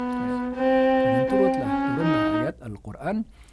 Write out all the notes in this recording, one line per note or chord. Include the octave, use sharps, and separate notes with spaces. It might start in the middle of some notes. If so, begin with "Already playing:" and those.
Already playing: B3
C4
C4
C#4
D#4